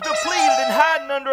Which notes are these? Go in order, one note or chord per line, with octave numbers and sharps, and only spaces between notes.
D#5
E5
G#5
G5
E5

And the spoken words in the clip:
depleted and hiding under